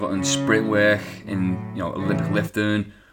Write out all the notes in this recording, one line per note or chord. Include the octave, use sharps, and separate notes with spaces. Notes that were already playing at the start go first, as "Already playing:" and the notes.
Already playing: F#3
C#3 C#4
A2 F#3
A2 F#3
A2 C#3 E3 C#4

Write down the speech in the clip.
lot in sprint work, in, you know, Olympic lifting